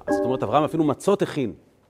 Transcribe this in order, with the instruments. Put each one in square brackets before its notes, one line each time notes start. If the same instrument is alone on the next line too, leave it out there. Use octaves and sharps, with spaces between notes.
[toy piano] D4 G4 D5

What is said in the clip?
אז זאת אומרת, אברהם אפילו מצות הכין.